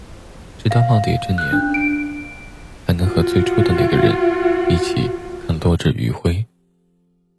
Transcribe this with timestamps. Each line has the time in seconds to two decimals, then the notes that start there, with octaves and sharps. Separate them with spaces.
0.71 F5
1.38 F#6
1.52 D4
1.74 D7
3.01 F4 F#4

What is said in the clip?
直到耄耋之年，还能和最初的那个人。一起看落日余晖，